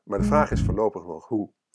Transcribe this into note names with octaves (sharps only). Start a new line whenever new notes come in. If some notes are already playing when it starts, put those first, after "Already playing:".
B1 F3 G#3
A1 E2 G#2 C#3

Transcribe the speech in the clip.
Maar de vraag is voorlopig nog hoe